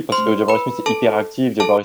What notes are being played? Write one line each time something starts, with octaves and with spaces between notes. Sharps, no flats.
C5 C6
B4 B5
A4 A5
A4 A5